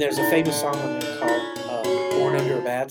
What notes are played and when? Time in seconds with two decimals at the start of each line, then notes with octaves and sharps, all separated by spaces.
0.09 D#4
0.17 D3 E4
0.45 D3
0.73 D4 D#4
1.01 D3
1.22 E4
1.28 C#4 F4
1.56 C#4
1.83 C#4 F#4
1.98 G4
2.11 G#3 F#4
2.23 E4
2.31 F4
2.39 F3 F#4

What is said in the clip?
there's a famous song on there called um, "Born Under a Bad